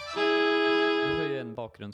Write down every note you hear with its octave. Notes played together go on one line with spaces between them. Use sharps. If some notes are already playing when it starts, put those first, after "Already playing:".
E4 G#4